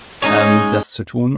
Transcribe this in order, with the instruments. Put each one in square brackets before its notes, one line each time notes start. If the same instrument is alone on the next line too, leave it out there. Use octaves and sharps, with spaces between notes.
[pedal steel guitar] G#3 C#4 G#4 C#5 [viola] D#4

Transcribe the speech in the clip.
ähm, das zu tun.